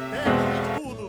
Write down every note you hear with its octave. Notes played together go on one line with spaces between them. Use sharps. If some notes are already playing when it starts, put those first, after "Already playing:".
Already playing: C3 E5
E2 B2 G#3 C4 F5